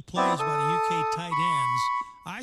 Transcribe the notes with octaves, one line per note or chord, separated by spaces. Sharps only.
B3 C4 E4 D5
A4 D#6
B5 C#6